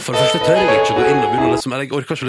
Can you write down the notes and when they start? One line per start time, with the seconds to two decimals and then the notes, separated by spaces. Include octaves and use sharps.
0.13 A4 B4 D#5
0.41 B4 D#5
0.55 G#4
0.60 B4
0.68 A4 C#5
0.96 F#4 G#4 A4
1.38 E4 G#4